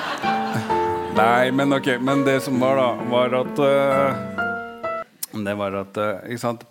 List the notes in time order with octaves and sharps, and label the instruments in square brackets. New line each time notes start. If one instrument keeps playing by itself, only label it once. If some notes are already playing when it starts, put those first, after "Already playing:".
[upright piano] A3 G5
F2 A4 A5
G3 A#4 A#5
A#3
A#3 C#5 C#6
A2
A3
A3
G2 E5 E6
A#3 F5 F6
E5 E6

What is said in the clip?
Nei, men ok. Men det som var, da, var at uh, Det var at uh, ikke sant?